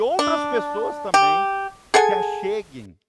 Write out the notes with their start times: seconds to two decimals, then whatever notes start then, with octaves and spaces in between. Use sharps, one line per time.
0.19 D4
1.14 G4
1.94 G#4 A4 F#5 G#5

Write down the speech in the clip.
outras pessoas também se acheguem